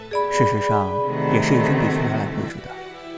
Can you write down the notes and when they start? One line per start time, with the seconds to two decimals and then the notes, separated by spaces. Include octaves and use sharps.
0.11 G#4 D5 B5
1.05 C3 D#3 A3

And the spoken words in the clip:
事实上也是以真笔素描来绘制的，